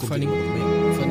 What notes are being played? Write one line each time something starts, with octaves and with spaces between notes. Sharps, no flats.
F2 E3 G3 G#4
G#4